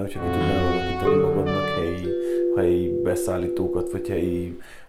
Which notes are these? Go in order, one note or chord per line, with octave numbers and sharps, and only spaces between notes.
F2 F#4
F#2 D3 G4 A4
D5
F4 G4 B4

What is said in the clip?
hogyha ki tudnál alakítani magadnak helyi, helyi beszállítókat, vagy helyi